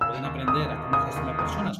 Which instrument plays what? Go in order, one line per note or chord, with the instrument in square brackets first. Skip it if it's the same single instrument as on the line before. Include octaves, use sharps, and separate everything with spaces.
[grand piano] C#3 [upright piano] E6
[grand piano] D#2
[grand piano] E1 [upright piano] D#6
[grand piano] E1
[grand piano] C#3 [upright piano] D#6
[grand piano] D#2
[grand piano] E1 [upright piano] D#6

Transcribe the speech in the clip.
pueden aprender a cómo gestionar personas,